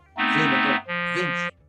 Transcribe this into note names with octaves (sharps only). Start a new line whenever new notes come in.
A3 B3 C4 D#4
F3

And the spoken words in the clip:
vende a tua... Vende.